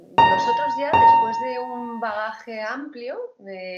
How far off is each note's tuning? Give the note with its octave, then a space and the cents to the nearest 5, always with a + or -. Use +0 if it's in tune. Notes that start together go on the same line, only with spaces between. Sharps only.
A#5 -10
A#5 -25